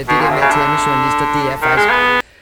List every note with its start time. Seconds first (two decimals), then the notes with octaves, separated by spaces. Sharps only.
0.08 B2
0.21 A#2
0.31 C3
0.41 C#3
0.50 D3
1.62 D#3
1.77 G#3
1.90 B3